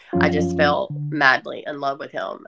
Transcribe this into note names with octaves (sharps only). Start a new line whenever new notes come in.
F#2 F3 C#4 F4
D3